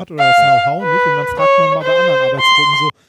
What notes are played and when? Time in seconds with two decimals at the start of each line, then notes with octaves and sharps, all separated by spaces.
0.19 F5
0.82 B4
1.39 C#5
1.82 C5
2.40 C6